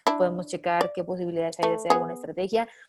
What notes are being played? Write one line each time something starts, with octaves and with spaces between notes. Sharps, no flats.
D4 E4
D5
A3
B3 G#4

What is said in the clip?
podemos checar qué posibilidades hay de hacer alguna estrategia.